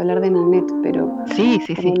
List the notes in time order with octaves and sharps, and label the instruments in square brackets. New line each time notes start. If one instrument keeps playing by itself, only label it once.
[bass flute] A4
G4
F4
D4
D4
C4
A#3
A#3
D4
D#4